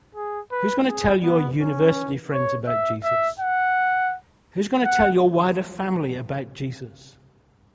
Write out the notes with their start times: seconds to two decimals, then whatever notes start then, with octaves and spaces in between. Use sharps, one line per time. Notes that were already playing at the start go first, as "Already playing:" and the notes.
0.15 G#4
0.51 B4
0.88 G#4
1.24 B3
1.60 C#4
2.32 C#5
2.67 E5
3.04 E5
3.40 F#5
4.84 F#5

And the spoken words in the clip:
Who's going to tell your university friends about Jesus? Who's going to tell your wider family about Jesus